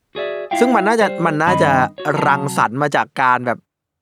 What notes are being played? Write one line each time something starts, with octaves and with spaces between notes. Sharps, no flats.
F#4 G#4 D5 E5
E4 F4 E5 F5 G5
G3 C5
G2 D#3 C4 D#5 B5
F#4 C#5
C3 F#3 A5 A#5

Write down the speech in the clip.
ซึ่งมันน่าจะมันน่าจะรังสรรค์มาจากการแบบ